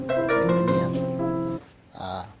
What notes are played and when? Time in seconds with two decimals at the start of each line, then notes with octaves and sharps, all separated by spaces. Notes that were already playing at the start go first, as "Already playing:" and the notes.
Already playing: C3 C4
0.09 C5 E5
0.16 E4
0.29 A#4 D5
0.41 F3
0.49 C5
0.68 C3 C5
0.94 C4
1.19 E4